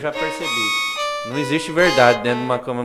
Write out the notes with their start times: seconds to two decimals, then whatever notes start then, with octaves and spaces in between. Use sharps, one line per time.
0.12 D#4 C#5
0.41 C#6 D#6
0.97 D5
1.32 B4
1.79 G#4 C6
2.25 A3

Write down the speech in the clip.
já percebi. Não existe verdade dentro de uma Câmara